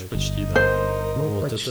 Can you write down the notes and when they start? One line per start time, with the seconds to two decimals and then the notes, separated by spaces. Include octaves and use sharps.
0.15 G1 D#4
0.56 A#4 C5